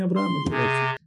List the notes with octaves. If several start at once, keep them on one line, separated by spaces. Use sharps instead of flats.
C6
C3 G#4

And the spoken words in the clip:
Авраама, говорят